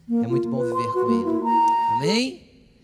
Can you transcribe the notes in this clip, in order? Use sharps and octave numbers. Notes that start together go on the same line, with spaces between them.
A#3
F4
B4
C6
F#4
A#3
E4
A#5
A4